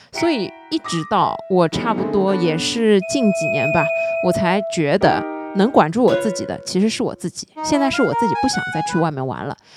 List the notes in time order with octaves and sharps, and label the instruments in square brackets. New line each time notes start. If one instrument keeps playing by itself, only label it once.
[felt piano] E4 F#4 G5 A#5 B6 D7
D6 D#6 A#6
E5
E3 F#3 G3 A3 B3 D#4
D3 D#3 G#3 A3 C4
B3 D4 F#4 A4 B4 C#5
[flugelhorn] E5 [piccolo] D#7
[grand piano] D#4 G4 A#4
[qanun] F4 B4 C#5
[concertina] D#4
E4
F5
A#4
G#5
F#5
G#5
B4